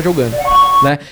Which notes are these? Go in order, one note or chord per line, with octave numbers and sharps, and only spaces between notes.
D5
F#5
C#6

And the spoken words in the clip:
jogando. Né?